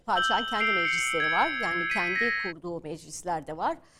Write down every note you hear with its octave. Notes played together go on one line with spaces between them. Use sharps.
E6 G6 F#7 G7
C7 D7 F7
C#7
G#6 C#7
B6 D#7
A#6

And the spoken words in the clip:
Padişahın kendi meclisleri var. Yani kendi kurduğu meclisler de var.